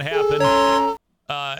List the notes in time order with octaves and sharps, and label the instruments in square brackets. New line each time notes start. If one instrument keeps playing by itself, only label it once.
[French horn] G#4 [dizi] A4
[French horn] C#4 [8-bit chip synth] C#5 C6 [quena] A#5